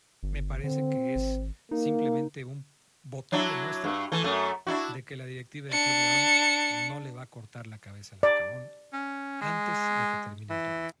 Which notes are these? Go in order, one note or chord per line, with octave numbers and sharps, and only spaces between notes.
G1
D3 C4
G#1
A#3 D#4
F#3 D4 E4
G2
E3 A3
F#2 A3
D4 E4 F#4
D4 C#7
D5
C#4
G#3
E3